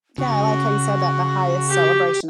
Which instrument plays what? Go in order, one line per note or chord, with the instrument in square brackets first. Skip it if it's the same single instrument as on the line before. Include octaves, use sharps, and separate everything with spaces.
[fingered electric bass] C#3 [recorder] F#4
[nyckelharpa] G4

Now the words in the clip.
Yeah, I like how you said that the highest celebration.